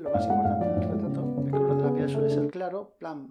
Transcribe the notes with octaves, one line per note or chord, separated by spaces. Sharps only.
D5
A2 F5
G#3 F#5
A2 F5
F3 D5
A2
G#3
C#3
B3
C#3
F#3 G#4
C#3
B3
C#3
A3
D4